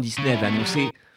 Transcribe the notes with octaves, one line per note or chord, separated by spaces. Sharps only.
C#3
C#4 E4
B2 A3
F#3 G3
D#3 A#4